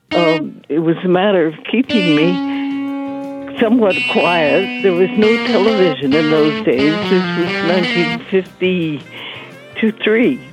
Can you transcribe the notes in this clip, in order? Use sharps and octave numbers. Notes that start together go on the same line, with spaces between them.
D#4
D4
C#4
B3
A#3
B3
C4
A#3
A3
G#3
F#3
F3
G3
G#3
B3
A#3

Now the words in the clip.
um, it was a matter of keeping me somewhat quiet. There was no television in those days. This was 1953,